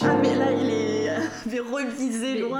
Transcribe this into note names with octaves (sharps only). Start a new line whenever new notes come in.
G#2 D3 F3 A#3 C4